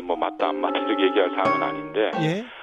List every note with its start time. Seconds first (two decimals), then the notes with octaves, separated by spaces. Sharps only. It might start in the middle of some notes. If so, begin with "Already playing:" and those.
0.11 D#4 F5 F#5
0.40 D4 G4 C5
0.66 C#4 A4
1.45 D#3 C#5
2.13 A3 G4 C5